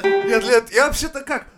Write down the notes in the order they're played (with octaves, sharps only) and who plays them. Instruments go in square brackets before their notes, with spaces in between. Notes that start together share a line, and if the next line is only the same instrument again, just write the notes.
[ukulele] G4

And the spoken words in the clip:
Я для этого- я вообще-то как?